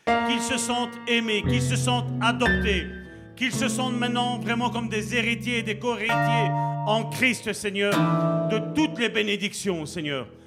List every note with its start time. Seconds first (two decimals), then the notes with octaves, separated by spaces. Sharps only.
0.07 A#3 F5
1.44 F2 C3 B3
2.46 C#2 F#3 G6 A6
3.53 C2 A3
6.09 D3 D4 F5 A#5
7.92 D#3 E3 A3 D4 E4